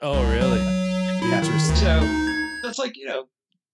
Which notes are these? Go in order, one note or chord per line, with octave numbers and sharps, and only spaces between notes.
C2
F#3
E4
D#3
D2
D#4
G#6